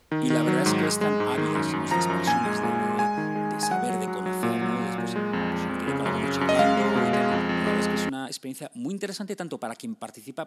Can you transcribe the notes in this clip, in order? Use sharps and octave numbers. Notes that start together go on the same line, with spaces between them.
D#3
D#3
F#3
G#2
G#3
G#3
G#2
D#3
F#2
F#2
F3 A#5
F#2
A#2 G#5
G#3
A#2
G#3
G#3 G#5
D#3
G#3
G#3
G#5
F#3 F#5
F#3
F#3
F#3
A#2
F#3
F#3
A#2
G#3
F2
F2
F2
C#3
F#2
C#3
F#2
D#5
G#3 F5
G#3
B2
G#3
F2
F2
G#3